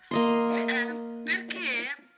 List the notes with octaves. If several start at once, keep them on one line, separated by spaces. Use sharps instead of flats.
A#3 D#5 C6